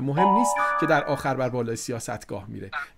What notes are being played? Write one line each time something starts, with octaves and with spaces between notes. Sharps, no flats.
D5 F#5 G#5 A#5 B5
D6 D#6 F#6 G#6 A6 D7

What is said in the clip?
مهم نیست که در آخر بر بالای سیاستگاه میره.